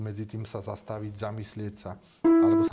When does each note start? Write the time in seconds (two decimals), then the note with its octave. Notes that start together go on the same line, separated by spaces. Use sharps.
2.24 E4